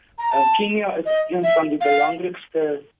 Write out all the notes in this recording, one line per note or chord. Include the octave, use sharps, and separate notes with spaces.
A#5
A5
D#5
E5
F5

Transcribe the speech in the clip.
Uh, Kenia is een van die belangrikste